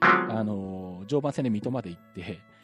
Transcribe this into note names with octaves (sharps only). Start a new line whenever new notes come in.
D3 F3 F#3 G#3 B3 C4